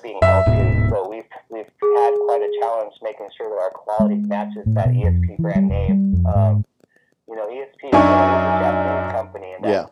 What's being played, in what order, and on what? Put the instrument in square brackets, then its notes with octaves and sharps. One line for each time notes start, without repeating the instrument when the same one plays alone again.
[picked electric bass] F#2 [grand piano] E5
[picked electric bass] D1 G#2 B2
[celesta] G#4
[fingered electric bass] G#3
A2
B2
F2
E3
G3
E1
G3
F2
G#2
[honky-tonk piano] F#2 D4 D#4 E5 G#5 C#6